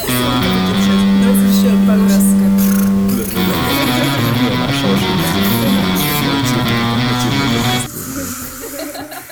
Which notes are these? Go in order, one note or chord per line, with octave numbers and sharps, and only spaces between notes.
B2
F#2 F#3
G2 G3
F#2 F#3
E2 E3
C#3 C#4
B2 B3
C#3
A#2
B2
B2
C#3
G2 G3
E3
F#2 F#3
E2 E3
G2 G3
A#2 A#3
G2 G3
E3
F#2 F#3
D3
C#3
B2
A#2
B2
C#3
A#2 A#3
B2 B3